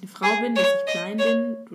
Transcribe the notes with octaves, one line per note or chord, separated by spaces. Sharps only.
G#4
C#5
D#5
C#5